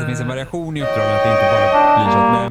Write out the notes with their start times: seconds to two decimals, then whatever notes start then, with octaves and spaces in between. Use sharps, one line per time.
0.81 C#5 D#5 G5
1.73 D4
2.05 G3 A#3